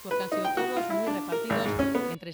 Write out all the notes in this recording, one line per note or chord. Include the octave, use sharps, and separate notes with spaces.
B4
D#4
G5
F#4
F4
E4
D4
A#4
G#1
G#2
C#4
B3